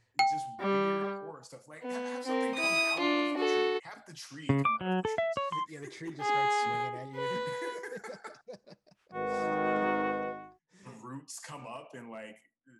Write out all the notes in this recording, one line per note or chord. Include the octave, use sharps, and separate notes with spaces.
G5
G3
B3
C4 A#4
E4 D#6
D4 F4
F#4 A4
C#3
D6
F#3
A4
E5
C#5
C6
G#4
B4
G#1 D#3 F#4 B4